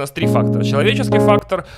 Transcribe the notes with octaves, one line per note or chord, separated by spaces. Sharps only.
A#2 G#3 C#4
A#2 G#3 C#4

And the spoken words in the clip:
нас три фактора. Человеческий фактор,